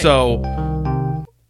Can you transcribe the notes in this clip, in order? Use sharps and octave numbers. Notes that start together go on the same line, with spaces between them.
C2
C2
G5
D#3
C3 G5